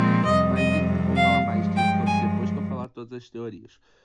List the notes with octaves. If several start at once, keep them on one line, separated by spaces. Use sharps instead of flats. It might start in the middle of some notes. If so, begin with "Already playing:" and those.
Already playing: A#2 F3 G#3 C4
F2 C3 G3 D#5
D#5
F5
G2 F3 G#3
G5
G#5